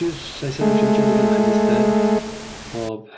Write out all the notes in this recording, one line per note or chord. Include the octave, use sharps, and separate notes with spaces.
G#3 A3